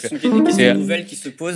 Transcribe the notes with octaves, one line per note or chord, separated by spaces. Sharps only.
B3
A3
D#4
F4
G3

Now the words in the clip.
Ce sont des questions nouvelles qui se posent.